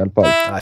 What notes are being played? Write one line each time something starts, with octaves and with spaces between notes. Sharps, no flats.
E4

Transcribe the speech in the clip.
alla fall. Nej,